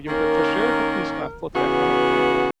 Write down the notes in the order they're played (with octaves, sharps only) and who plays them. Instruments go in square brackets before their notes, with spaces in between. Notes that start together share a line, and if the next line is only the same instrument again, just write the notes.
[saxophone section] D#3 A#3 C#4 A#4
C#3 E3 B3 F#4